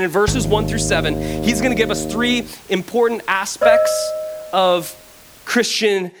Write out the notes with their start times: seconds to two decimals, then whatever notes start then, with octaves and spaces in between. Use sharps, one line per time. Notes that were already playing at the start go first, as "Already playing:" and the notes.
0.27 G#1 D#2
3.61 C5 D5 D#5 E6